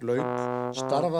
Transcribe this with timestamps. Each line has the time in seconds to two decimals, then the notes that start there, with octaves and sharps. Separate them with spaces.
0.17 B2
0.76 C3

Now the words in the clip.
laug starfað